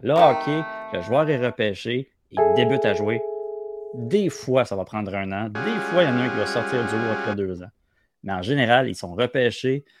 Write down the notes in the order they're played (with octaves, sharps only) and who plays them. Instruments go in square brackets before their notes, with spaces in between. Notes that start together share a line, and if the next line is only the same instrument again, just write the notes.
[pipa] C3 D#3 A3
[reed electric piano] G#4 A4 E5 G#5
[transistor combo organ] G3 G#3 C#4 F4 F#4 G#4